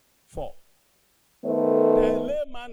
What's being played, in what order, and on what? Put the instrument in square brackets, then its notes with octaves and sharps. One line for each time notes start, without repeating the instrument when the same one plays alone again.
[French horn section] D#3 A3 B3 A4 C5